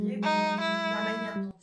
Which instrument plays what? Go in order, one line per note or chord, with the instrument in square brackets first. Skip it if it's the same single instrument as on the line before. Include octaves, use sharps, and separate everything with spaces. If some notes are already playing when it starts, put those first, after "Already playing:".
Already playing: [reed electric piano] F#3 G#3
[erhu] D#4
E4
[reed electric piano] G3